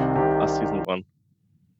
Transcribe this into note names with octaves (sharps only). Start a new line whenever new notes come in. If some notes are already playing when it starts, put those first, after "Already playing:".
Already playing: C2 C3 D#3 C4
C2 C3 D#3 G4